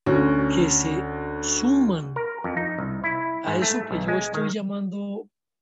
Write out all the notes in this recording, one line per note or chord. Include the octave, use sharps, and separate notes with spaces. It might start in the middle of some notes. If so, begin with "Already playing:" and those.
D2 C#4 F#4
A#4
F2
D#4
C2
E4
G#2
A3
B1
G#3
D#3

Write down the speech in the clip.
que se suman a eso que yo estoy llamando